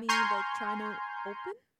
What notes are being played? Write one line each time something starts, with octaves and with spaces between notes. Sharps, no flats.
G#5 A#5 C6 C#6 F6 G6